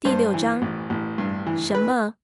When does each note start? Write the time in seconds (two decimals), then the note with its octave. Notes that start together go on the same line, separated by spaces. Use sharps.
0.05 G2 C5
0.34 E3
0.62 A1
0.90 A1
1.18 G2
1.47 E3
1.75 B4